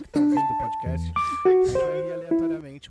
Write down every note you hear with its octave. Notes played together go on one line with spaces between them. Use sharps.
D4
A5
E2
D6
F#4
C5
E4